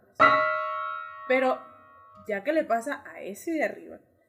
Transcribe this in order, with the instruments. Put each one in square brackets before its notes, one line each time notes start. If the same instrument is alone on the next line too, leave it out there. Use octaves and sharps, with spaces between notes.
[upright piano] D#5 C#6 E6 F6 B6